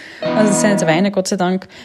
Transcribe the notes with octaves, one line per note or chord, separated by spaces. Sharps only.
E3 B3 D#5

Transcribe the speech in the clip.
Also das sind jetzt Weine, Gott sei Dank,